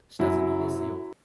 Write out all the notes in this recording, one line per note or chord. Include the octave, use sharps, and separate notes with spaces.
F#2 F#3 E4